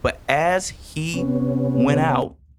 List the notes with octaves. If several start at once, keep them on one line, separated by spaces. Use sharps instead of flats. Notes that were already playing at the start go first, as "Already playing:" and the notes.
C3 B3 C#4